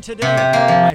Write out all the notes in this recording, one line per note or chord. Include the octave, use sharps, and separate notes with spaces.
C3
C3
A#3
F3